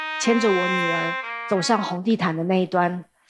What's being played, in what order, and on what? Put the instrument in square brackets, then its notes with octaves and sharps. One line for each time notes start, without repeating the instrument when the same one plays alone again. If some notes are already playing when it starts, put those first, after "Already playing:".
Already playing: [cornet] D#4
C4
A#3
C#4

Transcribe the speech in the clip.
牵着我女儿走上红地毯的那一端，